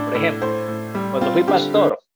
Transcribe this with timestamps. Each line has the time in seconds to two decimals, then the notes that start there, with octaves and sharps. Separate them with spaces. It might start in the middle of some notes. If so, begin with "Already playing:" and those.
Already playing: A2 D4
0.15 A2
0.42 A2 C5
0.68 A2
0.95 G3
1.21 C4 F4
1.48 D3 G4
1.74 D3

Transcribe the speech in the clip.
Por ejemplo, cuando fui pastor,